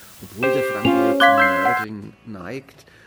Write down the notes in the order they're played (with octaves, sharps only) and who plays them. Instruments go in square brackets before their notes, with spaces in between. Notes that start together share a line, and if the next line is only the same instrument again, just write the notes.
[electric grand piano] G4 C5 [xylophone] E7
[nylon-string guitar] C#4 [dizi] F4 [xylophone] F7
[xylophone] F5 D6 G7 [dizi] C6 [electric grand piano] F#6 G#6 B6
[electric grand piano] E6 G6 C7
[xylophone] F#5